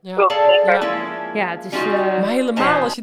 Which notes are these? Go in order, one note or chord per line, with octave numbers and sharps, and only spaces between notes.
G#4 A4 D5 F5 A5
F3 G#3 A#3 C#4 E4
G3 C#4 D#4 F4 F#4 D#5
B2 C#4 D#4 C5 D#5 A5